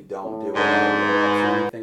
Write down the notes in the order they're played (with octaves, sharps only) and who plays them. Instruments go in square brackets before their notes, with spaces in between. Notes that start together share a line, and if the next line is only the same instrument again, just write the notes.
[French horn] A2
[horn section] G#2 [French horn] D3
[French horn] B4